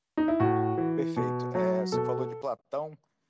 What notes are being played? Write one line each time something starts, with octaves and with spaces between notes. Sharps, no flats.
D#4
E4
A2 F#4
E3
B2
F#3
B2 A4